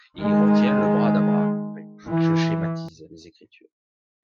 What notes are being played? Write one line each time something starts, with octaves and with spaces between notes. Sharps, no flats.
D#3 G#3
E3